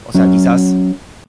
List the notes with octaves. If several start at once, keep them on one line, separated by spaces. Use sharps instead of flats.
F#3 C#4